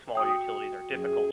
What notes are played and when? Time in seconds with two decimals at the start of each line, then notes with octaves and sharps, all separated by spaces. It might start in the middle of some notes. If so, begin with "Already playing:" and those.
0.15 F#4 G5 D#6
0.92 F#2 G#4